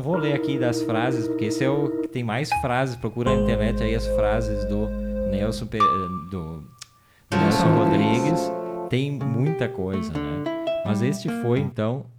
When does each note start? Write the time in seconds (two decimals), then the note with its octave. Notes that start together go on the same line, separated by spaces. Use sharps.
0.14 D#4 E4 A#4
2.52 G#5
3.26 G#1 G#3 C5
5.80 D6
7.32 C#2 F3 F#3 A3
9.21 C#3
9.46 G4
9.93 A3
10.15 D3
10.46 E4
10.67 E5
10.86 G3
11.28 A#3
11.57 G2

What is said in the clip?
vou ler aqui das frases, porque esse é o que tem mais frases. Procura na internet aí as frases do Nelson, eh, do, do Nelson Nelson, Rodrigues. Rodrigues. Tem muita coisa, né? Mas este foi, então,